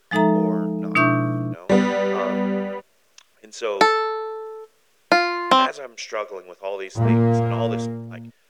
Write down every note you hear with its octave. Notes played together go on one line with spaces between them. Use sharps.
F3 G#3 D#4 A4 E5 A#5
B2 D4 E4 E5 C#6 G6
G3 B3
A4
F4
C4
A#2 A#3